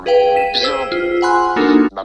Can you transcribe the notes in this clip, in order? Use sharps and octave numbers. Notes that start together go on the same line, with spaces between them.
G#4 B4 F5 G5
B6 D#7 E7
G#4 C5 E6
F4
F#5 G#5 B5 C6 F#6
A#3 D4 D#4 F#4 A4 A#4